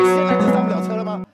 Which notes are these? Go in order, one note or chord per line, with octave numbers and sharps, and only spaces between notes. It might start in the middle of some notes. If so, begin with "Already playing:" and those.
Already playing: F#3 B3
B3
G#3
B3